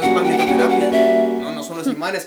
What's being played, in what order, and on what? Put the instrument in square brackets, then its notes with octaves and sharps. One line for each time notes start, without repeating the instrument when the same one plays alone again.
[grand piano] G3 A#3 C#4 F#4 [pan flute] F#5
[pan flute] G5
F#5
G5
[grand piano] G3 A#3 C#4 F#4 [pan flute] F#5
[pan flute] B4
F#5
D5
[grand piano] G3 A#3 C#4 F#4 [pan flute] E5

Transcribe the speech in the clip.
es magnetoterapia. No, no son los imanes